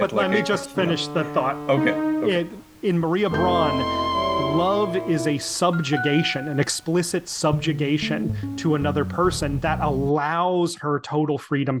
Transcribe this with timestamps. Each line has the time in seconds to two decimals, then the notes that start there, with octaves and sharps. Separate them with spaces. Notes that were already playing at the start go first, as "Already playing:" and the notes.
0.19 C#4
0.75 D3
1.76 D#4
3.31 F1 B2 E4 A4 C6 G6
4.11 F#3 G3 E4
4.66 A#2 E4
5.73 F6
5.93 F#5 F#6
7.53 D3
8.02 A3
8.29 G#2
8.43 C#4
8.81 F#2
9.24 D1
9.40 F1
9.67 B1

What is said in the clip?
But Like, let me I- just yeah. finish the thought. Okay. okay. It, in Maria Braun, love is a subjugation, an explicit subjugation to another person that allows her total freedom